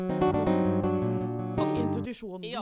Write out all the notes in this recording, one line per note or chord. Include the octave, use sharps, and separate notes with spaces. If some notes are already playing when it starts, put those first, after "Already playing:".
Already playing: F#3
D#3 C4 D#4
D4 F#4
G2
D4 F#4
F#3 C4 D#4
G2
F#3 D4 F#4
A#2
A#2
F#3
D3 D#4 G4
G2